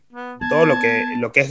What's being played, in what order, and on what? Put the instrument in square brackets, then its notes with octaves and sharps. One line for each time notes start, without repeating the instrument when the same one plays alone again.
[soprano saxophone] B3
[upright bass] B3 [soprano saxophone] A5 [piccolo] G#6